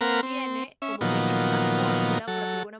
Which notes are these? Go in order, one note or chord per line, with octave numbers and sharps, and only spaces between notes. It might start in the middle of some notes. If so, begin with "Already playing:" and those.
A#3 C4 A#4 B4 F5 F#5
C4
C#4 E5
A#2 D#3 F3 F#3 B3
F#3 A4